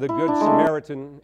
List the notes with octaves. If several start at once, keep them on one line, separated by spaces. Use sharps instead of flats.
E4
D4
G#3
A3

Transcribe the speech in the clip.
the Good Samaritan.